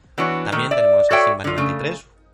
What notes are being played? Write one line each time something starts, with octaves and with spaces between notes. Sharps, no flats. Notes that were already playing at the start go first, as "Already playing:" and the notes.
E3 B3 D4 F#4 C#5
D#3 A3
D5 E5
F#4 A4 C#5 D5 E5 G5
D3 F4
C#3 A3